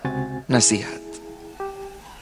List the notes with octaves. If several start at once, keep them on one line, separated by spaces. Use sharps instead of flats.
C#2 C3 C4 F#4 G#5 A6
E4 G#4
G4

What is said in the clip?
nasihat.